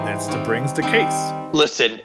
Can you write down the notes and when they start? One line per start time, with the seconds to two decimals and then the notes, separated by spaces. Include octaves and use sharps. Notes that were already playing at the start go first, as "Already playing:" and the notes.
Already playing: G#2 E3 G3 B3 D#4 C5
0.28 D#3 G3 C4 C#5
0.82 D#3 G3 C4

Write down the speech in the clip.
It's to brings the case. Listen,